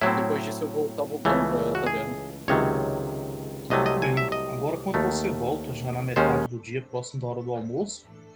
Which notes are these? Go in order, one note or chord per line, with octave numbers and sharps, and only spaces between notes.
A2 F#3 C4 E4
C#2 C#3 E3 A3
F#4
G#4
C#2 C3 D#3 F#3 C#5
C2 C3 F#3 A3 D#5
D#5
G#5
E5
D#5
D#2 D#3 A3
D#2 D#3 G#3 C#4 C5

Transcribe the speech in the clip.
Depois disso eu vou estar voltando pra taberna. Muito bem. Agora, quando você volta, já na metade do dia, próximo da hora do almoço,